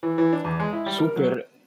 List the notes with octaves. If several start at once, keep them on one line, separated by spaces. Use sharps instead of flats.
E3
E3
D4
E2
G#3
E4
G3
A#4
F#3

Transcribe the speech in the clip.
Súper.